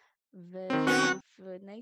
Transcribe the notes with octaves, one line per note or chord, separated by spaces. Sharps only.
D#3 C4
B3 C#4 F#4